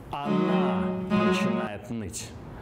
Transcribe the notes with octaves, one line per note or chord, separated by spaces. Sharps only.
F#3 G#3
F#3 G#3